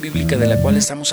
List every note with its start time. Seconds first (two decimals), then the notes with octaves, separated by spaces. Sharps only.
0.15 E2
0.34 A2
0.54 F1
0.69 G#3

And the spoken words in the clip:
bíblica de la cual estamos